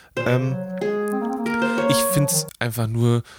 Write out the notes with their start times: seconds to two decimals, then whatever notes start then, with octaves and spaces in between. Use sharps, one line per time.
0.17 A#2 C5
0.27 C3
0.38 C#3
0.49 F#3
0.64 F#3
0.81 G#3 G#4
1.13 C4
1.21 A#3
1.29 C4
1.38 A#3
1.46 A#4
1.62 C5
1.78 C#5
2.10 F#3
2.21 F3
2.32 D#3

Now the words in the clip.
Ähm, ich finde es einfach nur